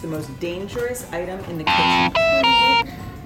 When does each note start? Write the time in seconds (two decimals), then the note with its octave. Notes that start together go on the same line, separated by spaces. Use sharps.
1.67 F2
2.16 E5
2.44 A#4